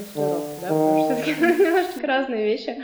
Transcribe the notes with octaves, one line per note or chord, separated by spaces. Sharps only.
D3
D#3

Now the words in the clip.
на татуировку, да? Потому что все-таки немножечко разные вещи.